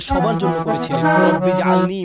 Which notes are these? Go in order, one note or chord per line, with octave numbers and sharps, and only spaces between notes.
C#4
E3 B3
E3 B3
E3 A3
B3
E3 C#4
D#4
F#3
F#3
F#3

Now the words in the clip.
সবার জন্য করেছিলেন। রব্বি জালনি